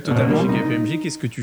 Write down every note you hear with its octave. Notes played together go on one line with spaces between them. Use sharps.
B2
A#3
G3
C3
D#4